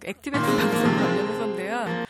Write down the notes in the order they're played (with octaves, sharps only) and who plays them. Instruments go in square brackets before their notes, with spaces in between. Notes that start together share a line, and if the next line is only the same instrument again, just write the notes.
[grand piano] A#2 D#3
A#3
G#3 C4
F3 A#3
F3 A#3
D#3
C3 F3
G#3 C4
F3 A#3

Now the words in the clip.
액티브X 방송 관련해서인데요.